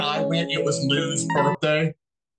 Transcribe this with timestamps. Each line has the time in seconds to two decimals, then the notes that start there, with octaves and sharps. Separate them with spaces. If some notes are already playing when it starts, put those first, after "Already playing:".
Already playing: G#3
0.16 C#4
0.56 E3
0.97 E3
1.30 A#5
1.37 F#3 A5 B5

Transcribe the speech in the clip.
I went, it was Lou's birthday.